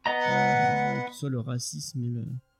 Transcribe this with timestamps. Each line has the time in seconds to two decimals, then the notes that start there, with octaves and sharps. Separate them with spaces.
0.06 B3 D#5 A#5
0.19 F#5